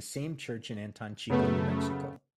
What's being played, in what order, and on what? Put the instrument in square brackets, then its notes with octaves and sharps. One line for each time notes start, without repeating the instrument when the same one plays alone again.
[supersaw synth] F#2 A3 [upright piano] C#3 B3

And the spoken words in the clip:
same church in Antonchico, New Mexico.